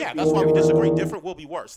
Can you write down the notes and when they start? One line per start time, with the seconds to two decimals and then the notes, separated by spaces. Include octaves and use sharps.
0.18 E2 D#3